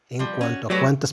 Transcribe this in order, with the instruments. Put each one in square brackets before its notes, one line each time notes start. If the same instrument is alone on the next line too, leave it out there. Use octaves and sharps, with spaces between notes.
[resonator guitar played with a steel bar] F3 G3
C#4 F#4
[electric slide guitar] F#3 [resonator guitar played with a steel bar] G3 A3 B4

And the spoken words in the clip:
en cuanto a cuántas